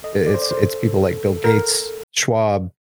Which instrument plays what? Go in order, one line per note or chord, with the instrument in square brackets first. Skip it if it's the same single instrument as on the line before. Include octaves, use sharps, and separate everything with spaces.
[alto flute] A4 [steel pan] D#5
[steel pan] D5
C5
D5
C5
A#4